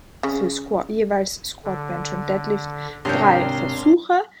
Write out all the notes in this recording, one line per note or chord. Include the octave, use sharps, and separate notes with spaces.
C#3
D3
G#1 C3 D4 A#4 C#5 G5 C6 F6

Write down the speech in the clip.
für Squat, jeweils Squat, Bench und Deadlift drei Versuche.